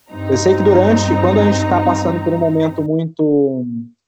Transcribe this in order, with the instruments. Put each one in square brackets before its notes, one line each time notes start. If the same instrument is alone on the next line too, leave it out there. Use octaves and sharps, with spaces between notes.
[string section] G2 C4 D#4 A#5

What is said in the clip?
eu sei que durante, quando a gente está passando por um momento muito